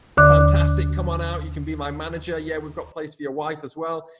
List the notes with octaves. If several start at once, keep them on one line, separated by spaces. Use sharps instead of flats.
D#2 D3 D5 D6 F#6